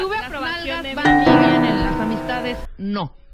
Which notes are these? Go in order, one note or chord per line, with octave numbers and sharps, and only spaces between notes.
D3 G5 A#6
C3 D#3 E3 B3 D4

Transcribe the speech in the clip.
Tuve Las aprobación nalgas de mi van y amiga. vienen, las amistades no.